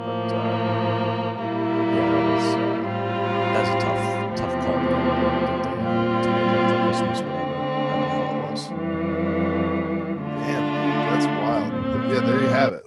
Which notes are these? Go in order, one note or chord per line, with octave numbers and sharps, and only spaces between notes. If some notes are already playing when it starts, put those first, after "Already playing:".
Already playing: A2 F3 A#3
A#2 G3 A#3 E4
A2 G3 C4 F4
E2 C3 F3 A3 C4
A#2 G3 C4 F4
D3 A3 C4
F2 E3 G3
D3 A3 D4 F4
A#2 G3 C4